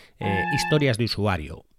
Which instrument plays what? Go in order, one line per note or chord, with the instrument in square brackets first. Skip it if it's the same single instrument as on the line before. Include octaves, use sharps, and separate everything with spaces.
[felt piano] F3 [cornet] G#5 [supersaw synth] A5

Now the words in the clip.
eh, historias de usuario.